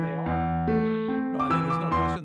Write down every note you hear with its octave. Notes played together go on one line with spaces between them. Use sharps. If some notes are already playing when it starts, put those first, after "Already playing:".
Already playing: E3
E2
A3
C4
D6
E3 E6
D6
E2 C6